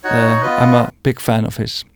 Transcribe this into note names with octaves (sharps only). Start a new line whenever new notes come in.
D#4 F#4 C#5 F#5
B3 F4 B4 D#5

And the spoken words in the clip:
Uh, I'm a big fan of his.